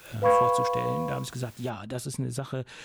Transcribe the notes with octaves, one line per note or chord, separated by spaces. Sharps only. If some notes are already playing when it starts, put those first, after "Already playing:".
B4 F5 B5 C#6 G#6